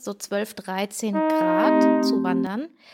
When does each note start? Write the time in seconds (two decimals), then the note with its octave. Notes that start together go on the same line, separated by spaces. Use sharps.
1.15 D#4
1.63 A3 C4 G4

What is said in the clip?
so 12, 13 Grad zu wandern.